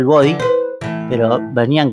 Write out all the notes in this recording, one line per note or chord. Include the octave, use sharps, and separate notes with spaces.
D3 E3
B4 C5
A2 E3